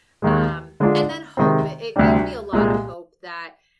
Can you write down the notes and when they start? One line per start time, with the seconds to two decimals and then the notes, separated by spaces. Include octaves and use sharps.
0.22 D#2 D#3 G#3
0.80 D3 G#3 D4 F4
1.37 C3 D#3 G#3 C4
1.96 D2 C3 G3 D4
2.53 C2 A#2 G#3